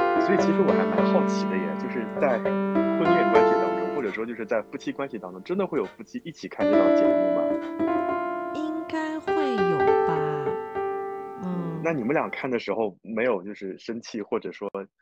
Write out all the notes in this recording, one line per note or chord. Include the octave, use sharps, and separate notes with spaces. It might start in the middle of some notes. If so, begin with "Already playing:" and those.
Already playing: F4 G4 A4 B4
E4
G3
A3
G3
G3
G3
E4
F4
A4
D4
E4
D4
E4
E4
E4
F4
E4
F4
G4
G4
G4
A4
A4
A4
G4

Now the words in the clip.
所以其实我还蛮好奇的耶，就是在。婚恋关系当中，或者说就是在夫妻关系当中，真的会有夫妻一起看这档节目吗？应该会有吧。嗯，那你们俩看的时候没有就是生气，或者说